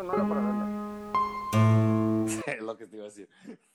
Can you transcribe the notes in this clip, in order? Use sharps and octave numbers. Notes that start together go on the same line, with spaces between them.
G#3 G#4
C6
A2